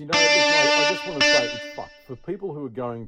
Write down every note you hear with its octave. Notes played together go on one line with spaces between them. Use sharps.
D4
D4